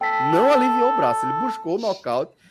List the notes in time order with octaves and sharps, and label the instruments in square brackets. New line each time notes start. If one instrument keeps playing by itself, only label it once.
[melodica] A4 [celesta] G5 B6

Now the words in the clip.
não aliviou o braço. Ele buscou o nocaute